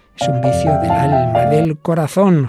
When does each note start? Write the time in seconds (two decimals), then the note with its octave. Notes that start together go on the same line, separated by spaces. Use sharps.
0.21 C3 D5 F5
0.44 D5 F5
0.51 F2
0.66 E5 G5
0.82 E3
0.89 F5 A5
1.12 E3 E5 G5
1.35 D5 F5
1.43 A2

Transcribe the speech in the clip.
es un vicio del alma, del corazón.